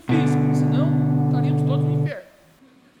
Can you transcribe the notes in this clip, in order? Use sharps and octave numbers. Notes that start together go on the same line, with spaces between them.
B2 D3